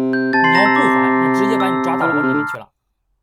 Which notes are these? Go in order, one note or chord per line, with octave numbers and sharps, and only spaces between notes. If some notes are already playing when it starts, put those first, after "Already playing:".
Already playing: C3
G6
C3 A5 A6
C6 C7
A#5 A#6
E6
D6
E6
E3 F6
D3
C3
D3